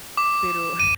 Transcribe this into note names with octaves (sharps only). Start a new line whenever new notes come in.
D6
D#7